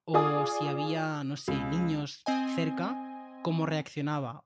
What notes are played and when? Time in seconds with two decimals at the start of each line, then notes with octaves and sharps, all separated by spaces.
0.14 F4 G#4 D5 G#5 D#6
1.48 C#2
2.26 C4 D#5 G#5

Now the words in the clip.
O si había, no sé, niños cerca, cómo reaccionaba.